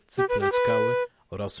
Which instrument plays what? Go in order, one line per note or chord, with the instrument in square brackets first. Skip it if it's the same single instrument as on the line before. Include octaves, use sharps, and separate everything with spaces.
[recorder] G4
B4
G4
B4